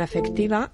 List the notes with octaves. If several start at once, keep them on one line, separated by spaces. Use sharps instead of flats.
A2 F3 A3 A4